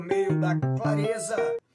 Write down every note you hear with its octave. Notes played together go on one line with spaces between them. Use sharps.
G4
D#3
C3
D3
E5
A#4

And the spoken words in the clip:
meio da clareza